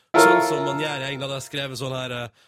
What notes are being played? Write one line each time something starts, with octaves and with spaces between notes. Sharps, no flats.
E4 F4 A4 A#4 C#5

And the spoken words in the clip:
sånn som man gjør i England. Der skrevet sånn her